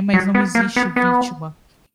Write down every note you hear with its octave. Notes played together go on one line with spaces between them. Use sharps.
F#3
B3
A#3
B3
B3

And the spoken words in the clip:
Mas não existe vítima.